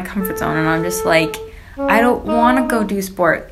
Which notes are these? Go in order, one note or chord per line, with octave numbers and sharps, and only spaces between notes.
A4
C#4
D#4
D#4